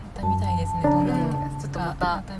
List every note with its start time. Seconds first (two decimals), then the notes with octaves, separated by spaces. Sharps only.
0.23 F#2 A5
0.84 C#3 D4 A#5